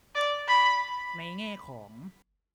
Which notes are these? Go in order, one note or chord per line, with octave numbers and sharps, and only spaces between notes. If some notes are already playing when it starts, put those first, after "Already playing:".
D5
B5